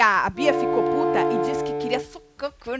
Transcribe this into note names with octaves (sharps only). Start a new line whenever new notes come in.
D3 F4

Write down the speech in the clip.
a, a Bia ficou puta e disse que queria socar a cara